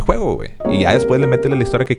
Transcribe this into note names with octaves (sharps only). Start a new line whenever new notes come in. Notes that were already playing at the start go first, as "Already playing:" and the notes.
Already playing: G#2
D#5
C#2 C3 G3 A#3 C#5
A#4
A#4
G4